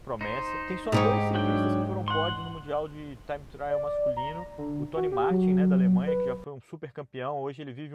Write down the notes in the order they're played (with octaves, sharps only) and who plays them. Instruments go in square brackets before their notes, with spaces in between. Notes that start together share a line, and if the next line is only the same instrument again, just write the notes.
[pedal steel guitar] D#4 C5
[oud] G#2 D#4 C#5 [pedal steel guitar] G4
[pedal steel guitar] F#3 D4 G5
F#5 C6
[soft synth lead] D5
A#5
D3
F#4
G4
F#3
B4